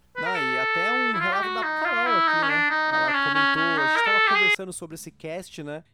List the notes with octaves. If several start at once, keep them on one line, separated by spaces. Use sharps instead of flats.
B4
A#4
A4
E4
F4
G4
F#4
D#4
F4
E4
D#4
C#4
D4
D#4
D#4
D4
C#4
C#4
C#4
D#4
A#4
A4
G4
G#4